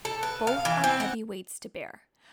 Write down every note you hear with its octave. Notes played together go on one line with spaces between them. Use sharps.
A4
B4
F5
E3
C4
F#5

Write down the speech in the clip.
Both are heavy weights to bear.